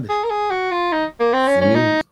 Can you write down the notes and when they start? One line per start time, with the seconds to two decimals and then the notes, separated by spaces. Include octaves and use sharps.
0.09 G#4
0.24 A#4
0.30 G#4
0.51 F#4
0.72 F4
0.92 D#4
1.20 A#3
1.33 C4
1.48 C#4
1.61 C#4
1.76 D#4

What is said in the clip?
Deixa? Sim,